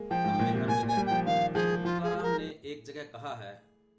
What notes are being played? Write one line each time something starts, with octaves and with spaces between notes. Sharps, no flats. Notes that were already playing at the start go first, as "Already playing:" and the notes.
Already playing: G#3 A#3
F3 G5
G#2
A#2
C3
A#2 G#5
A#2 G#5
G3
F3 G5
D#3 F5
F3 G#4
F3 F4
G#4
G#3 G#4
A#4